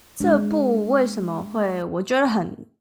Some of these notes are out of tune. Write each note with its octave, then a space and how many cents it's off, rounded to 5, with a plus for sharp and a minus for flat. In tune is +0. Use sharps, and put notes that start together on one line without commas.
G#3 +0 D4 +0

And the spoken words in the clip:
这部为什么会我觉得很